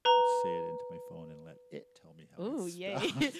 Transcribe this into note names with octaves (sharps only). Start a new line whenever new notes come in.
B4 A#5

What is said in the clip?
say it into my phone and let it tell me how. Oh, yay.